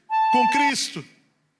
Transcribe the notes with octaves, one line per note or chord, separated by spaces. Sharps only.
A5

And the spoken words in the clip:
com Cristo,